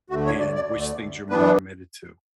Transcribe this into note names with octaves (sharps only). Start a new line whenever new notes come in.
D2 D3 A3 F#4
C#5
D5
D5
D2 D3 A3
F#2 E3 B3 D4 B4